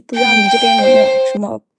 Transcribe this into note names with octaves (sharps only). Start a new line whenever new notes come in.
G5
G5
C5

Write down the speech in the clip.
不知道你这边有没有什么